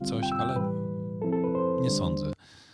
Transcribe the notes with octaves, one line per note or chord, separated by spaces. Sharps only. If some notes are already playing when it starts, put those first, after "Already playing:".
Already playing: D3 G3 C4 F4 F5
G5
E6
G5
A2 E3 G3 B4
F3 C4 E4 A4
A4
B4
C5
D3 G3 D4